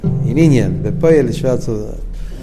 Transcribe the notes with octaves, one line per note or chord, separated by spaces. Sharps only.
B2 D3 F3 G3